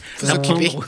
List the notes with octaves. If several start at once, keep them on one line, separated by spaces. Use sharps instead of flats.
C#3